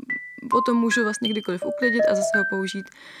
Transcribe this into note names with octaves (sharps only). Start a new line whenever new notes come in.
B6
C6
G#6
G7
D5
A#6
D#5
E5
G6